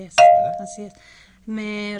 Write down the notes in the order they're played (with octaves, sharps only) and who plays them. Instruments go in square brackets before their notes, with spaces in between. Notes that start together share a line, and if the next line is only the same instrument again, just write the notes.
[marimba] D#5 F5